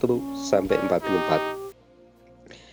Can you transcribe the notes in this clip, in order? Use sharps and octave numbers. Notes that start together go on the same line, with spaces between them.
C#4
C#4 D5
D#4 G4